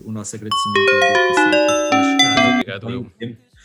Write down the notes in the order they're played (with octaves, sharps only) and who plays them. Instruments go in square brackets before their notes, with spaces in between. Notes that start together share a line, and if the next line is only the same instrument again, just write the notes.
[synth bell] C#6
G4
C5
F5
F#4
D#4
D5
E6
C#4
F#5
B3